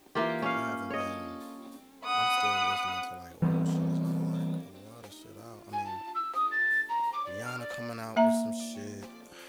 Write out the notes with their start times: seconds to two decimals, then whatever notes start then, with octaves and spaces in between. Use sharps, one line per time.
0.15 E3 A#3 F4 G4
0.42 C#4 F5
0.90 C#5 D#5
2.05 F#5 B5 D#6
3.42 E3 G3 B3 C4
5.72 G#5
5.85 A5
6.15 E6
6.35 D#6
6.51 A6
6.89 A#5
7.13 D6
7.25 D5
7.45 F6
7.60 D5
8.16 A#3 E5 A#5